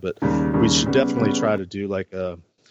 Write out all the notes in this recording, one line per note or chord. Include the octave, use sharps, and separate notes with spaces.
D#2 C#3 G3
D#2 C#3 G3
C#3 G3 B3
C#3 G3 B3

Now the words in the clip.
But we should definitely try to do like a